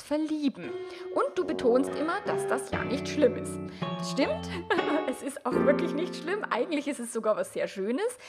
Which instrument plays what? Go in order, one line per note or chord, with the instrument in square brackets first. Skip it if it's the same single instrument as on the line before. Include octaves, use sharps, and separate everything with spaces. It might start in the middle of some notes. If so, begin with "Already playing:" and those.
[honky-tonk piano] F4 F#4
[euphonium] F#2
[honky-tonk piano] E2 D#6
[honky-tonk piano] C#3 G3 A3 [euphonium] G4
[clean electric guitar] F#2 D#3 F#3 A3 D4
E3 F3 C#5
F2 A4
D4 D#4 F#4 G#4 A4 C#5
[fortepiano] F3 A#3 C4 G4 A4